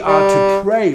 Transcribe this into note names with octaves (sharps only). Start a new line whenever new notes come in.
G3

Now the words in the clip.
are to pray,